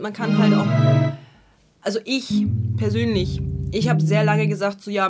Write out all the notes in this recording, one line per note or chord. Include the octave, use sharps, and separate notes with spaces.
D#3 G3 G#3 C6 D#6 F6
A#2 C#3 D#4 E4 E5 B6
G#3 C4
G2 A#2
B1 F2 C#3 G3
D#3 E3